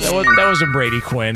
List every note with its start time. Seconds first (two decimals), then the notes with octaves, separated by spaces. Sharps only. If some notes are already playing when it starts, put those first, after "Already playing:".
0.24 A#6
0.27 D6
0.30 F#6
0.34 C#7
0.37 E6